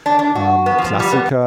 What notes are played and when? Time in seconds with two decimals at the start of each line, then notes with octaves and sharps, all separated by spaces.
0.06 D4
0.19 D4
0.35 F#4
0.66 B3
0.78 F3
1.00 G3
1.12 B3